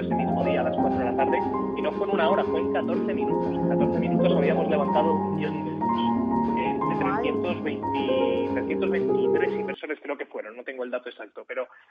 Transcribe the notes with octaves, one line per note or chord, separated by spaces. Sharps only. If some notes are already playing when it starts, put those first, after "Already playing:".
Already playing: F2 G3
F2 G#5
G5
G#2 F5
C#5
G#2 D#5
G#2 D#5
C2 G5
C2
G#5
G3
G#5
G#3 A#5
C2
C6
G#3
G#3
G#3
G#3
A#5
G3 C6
C#2
C#2
A#2
G#3
C2
G#5
F3 A#5
C#2
G#5
F3
F2
F2
F5
F2
C5
G#3 C#5
G#3
G5
G2
G2 C6
A#5
G2 G#5
A#5
G3
D#3
D#3
G2
A#2 A#5
C6
A#2 A#5
G#5
C2
D#2 A#5
G#3 A#5
C#3 G#5
D#3 C6
C#2
C#2
G#2
G#2
G#2
C#2 A#5
G#3 G#5
C5
C#2 A#4
C#2
C#2
G3
G3
C3
G#4
G3
A#4
G3 G#4